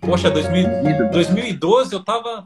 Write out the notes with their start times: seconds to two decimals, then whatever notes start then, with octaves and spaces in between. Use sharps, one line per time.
0.02 F#2 F3 G#3 F4 G#4
0.24 A#4 C#5
0.44 C#5 F5
0.64 C#5 F5
0.85 C#5 F5
1.12 C5 D#5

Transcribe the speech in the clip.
Poxa, 2000, 2012 eu tava.